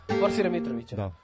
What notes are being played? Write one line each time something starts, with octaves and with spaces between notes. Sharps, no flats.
A#3 G4 A4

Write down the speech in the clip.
forsira Mitrovića. Da.